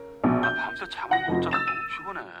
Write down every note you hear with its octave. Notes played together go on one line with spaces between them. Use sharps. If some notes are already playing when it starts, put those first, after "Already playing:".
A#1 B2
G6
F#5 A#6
F1 F3
E6 A6 E7
D#7